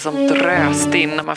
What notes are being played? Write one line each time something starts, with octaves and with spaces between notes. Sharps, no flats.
C#4
F#2 D3 D4